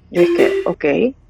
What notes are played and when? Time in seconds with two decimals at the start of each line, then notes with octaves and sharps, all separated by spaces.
0.17 F4
0.38 G4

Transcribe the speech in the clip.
Yo es que, ok,